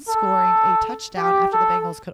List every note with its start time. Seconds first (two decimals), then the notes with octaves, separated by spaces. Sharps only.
0.08 A4
1.17 G4
1.53 A4